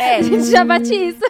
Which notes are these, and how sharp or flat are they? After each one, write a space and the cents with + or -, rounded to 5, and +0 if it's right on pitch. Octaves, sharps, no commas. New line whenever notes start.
A#3 +15